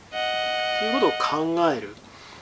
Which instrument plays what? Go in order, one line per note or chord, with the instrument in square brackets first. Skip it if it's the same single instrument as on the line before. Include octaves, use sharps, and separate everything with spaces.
[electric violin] D#5 F#5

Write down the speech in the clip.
っていうことを考える